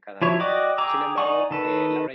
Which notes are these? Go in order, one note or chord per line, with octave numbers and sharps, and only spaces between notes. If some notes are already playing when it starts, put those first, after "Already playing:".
F3 F#3 E4 C#5
F#4 D5 D#5 G5 D6
G#4 G5 A#5 D6 E6
D#4 D5 F#5 G#5 C#6
D#3 A4 B4